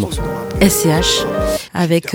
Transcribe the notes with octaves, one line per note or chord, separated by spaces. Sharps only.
G1 F2 C3 G3 A#4
G#4
A#4
C5
F2 D3 G3 D5
D#5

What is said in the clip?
morceau SCH, avec